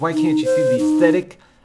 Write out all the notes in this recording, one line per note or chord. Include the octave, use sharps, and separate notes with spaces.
D#4
C5
D#4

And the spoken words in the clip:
Why can't you see the aesthetic